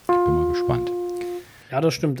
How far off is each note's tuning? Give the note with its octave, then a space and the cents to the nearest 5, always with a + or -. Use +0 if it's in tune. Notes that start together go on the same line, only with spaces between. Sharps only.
F4 +20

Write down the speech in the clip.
Ich bin mal gespannt. Ja, das stimmt.